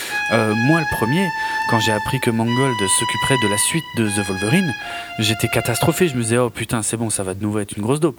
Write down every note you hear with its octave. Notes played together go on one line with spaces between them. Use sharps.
G#5
G#5
A5
B5
G#5
F5